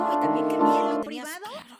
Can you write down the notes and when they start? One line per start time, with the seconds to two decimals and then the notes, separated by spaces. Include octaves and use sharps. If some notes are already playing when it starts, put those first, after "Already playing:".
Already playing: A3 D4 F4
0.23 D#3
0.59 A3 D4 F4